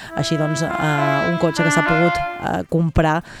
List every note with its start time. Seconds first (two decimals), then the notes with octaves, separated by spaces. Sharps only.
0.09 E4
0.68 F4
0.98 E4
1.57 D4
1.86 F4